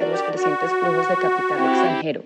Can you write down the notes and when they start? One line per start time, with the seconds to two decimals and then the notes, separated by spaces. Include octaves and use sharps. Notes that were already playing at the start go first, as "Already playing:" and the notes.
Already playing: D4 F#4 A#4 D5
0.12 G4
0.37 F#4
1.54 C4 E4 G4